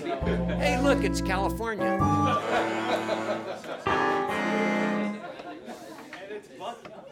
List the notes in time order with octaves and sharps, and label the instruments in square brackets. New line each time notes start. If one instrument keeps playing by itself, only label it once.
[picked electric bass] B1 F3
[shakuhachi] B4 [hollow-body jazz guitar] F#5
[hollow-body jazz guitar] C#4 [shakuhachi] E4
[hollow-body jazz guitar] G3 E4 [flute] C#5 [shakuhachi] G5
[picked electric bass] G2 D#3 G#3 [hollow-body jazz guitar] D3 [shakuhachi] G#5 [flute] D6
[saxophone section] A2 F#3
[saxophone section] F2 G#2 D3 [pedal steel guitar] G4 A4 G#5
[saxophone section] F2 D3 F3 [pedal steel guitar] G#3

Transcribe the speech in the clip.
So, Hey, look, it's California. and it's Bucky.